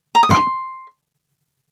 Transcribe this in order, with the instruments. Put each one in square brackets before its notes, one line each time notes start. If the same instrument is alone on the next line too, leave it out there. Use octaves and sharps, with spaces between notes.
[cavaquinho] A#5
D#6
C6